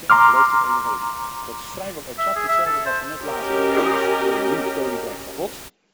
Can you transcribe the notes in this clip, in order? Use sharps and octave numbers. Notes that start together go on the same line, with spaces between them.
A#5 C6 D6 F6
E5
G#4
E5
A4
C5
C#4 F#4 G4 A#4 D#5